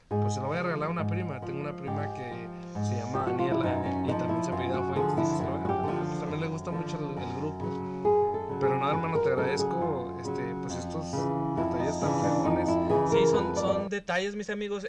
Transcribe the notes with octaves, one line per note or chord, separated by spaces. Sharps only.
G#2 G#4
F3
G#2
F3
G#2 G4
F3
G#2
F3 G4
F#4
F4
E4
F#2 D#4
C#4
D3 F3 D#4
E4
F#2 F4
F#4
D3 F3 G#4
E4
F#2 E4
F#4
G4
D3 F3
F#2
D3 F3
F#2
C#3 F#3
F#2 G#4
A4
C#3 F#3
G#4
F#2 B4
A#4
C#3 F#3 A4
G#4
F#2 F4
C#3 F#3
F2
C#3 E3
F2 E4
D#4
C#3 E3 D4
D4
F2 D#4
E4
C#3 E3 G#4
A#4
F2 B4
D5
D5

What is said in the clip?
pues se lo voy a regalar a una prima. Tengo una prima que se llama Daniela Daniel. y también se apellida Fuentes. Dije, Sí. se lo voy a regalar. Pues también le gusta mucho el, el grupo. Pero no, hermano, te agradezco este pues estos detalles tan fregones. Sí, son, son detalles, mis amigos.